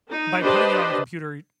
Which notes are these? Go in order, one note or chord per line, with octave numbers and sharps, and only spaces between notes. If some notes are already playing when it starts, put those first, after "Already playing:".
D#4
D4 G4 B4 C5 D#5